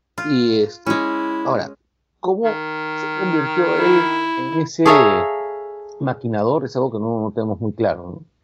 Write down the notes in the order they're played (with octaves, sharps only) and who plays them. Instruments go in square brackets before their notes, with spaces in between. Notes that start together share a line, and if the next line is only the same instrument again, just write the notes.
[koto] F4
[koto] G#3 C#4 [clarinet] E4
[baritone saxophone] D#3
[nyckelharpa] E4
[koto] G#4 A4 C#5 E5 F5 A#5